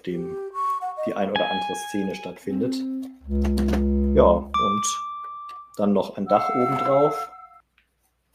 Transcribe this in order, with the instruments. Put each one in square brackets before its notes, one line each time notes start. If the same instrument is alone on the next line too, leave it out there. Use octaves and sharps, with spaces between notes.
[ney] G4
C#6
F#5
D#5
[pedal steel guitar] G#5
[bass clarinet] C4
C#2
[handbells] D6
[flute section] F5 F#5 E6